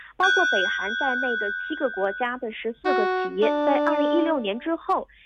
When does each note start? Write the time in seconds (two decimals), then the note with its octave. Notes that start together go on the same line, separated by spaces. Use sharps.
0.23 F#6 G6
2.85 F#4
3.43 D4